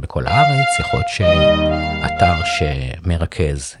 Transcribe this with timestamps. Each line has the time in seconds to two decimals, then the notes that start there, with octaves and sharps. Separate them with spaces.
0.28 F5
1.23 D#2 D#3 G3 D#5
1.71 F5
2.18 F5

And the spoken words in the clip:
בכל הארץ. יכול להיות שאתר שמרכז